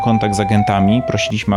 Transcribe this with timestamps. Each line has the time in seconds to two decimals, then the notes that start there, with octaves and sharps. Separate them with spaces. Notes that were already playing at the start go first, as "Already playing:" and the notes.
Already playing: G5
0.56 F#5
0.72 F5
0.89 E5